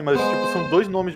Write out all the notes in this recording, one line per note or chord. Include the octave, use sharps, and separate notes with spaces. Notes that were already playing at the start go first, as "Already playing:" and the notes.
G#3 B3 C5